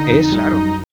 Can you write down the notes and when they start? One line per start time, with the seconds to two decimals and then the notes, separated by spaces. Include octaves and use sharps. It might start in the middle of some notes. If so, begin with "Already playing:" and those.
Already playing: D3 D#4
0.11 F2
0.32 G3
0.53 F#2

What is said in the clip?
Es claro.